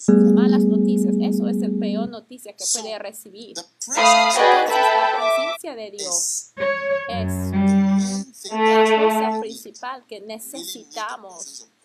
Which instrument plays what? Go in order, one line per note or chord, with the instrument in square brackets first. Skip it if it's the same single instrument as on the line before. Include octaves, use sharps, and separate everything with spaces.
[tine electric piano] G3 A3 B3 G#4
[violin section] A3 F5 B5 D#6 C7
F#4 G#4 B4 D5 D#5 G5
A4 B4 E5 G5 A5 B5
E5 D6
[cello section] C#5
F#2
G3
[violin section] A3